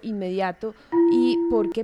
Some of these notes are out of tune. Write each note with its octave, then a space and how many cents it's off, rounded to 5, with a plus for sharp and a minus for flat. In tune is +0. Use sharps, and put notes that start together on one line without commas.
E4 +45 A#5 +0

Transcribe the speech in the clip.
inmediato y porque